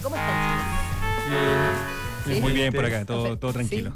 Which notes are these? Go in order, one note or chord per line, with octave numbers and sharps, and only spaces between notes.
D#3 G#3
C#5
A4
C#3 F#3 A3
B4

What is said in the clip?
¿Cómo están, chicos? Bien. ¿Sí? Muy bien por acá, todo, todo tranquilo.